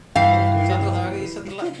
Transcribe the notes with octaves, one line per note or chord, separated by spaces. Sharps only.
G2 E3 F5 G5 C7